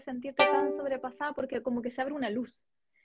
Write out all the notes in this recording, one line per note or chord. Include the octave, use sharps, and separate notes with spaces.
D4 G4